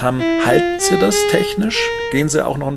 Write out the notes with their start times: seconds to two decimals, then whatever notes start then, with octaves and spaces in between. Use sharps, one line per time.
0.19 E4
0.50 F4
0.81 G4
1.12 G#4
1.75 A#4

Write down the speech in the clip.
haben. Halten sie das technisch? Gehen sie auch noch einen